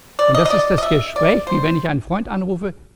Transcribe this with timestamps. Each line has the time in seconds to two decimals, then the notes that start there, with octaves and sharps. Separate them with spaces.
0.19 D5
0.34 D#5
0.45 D#5
0.50 D5
0.78 D#5
0.83 E5
1.16 D5
1.47 C5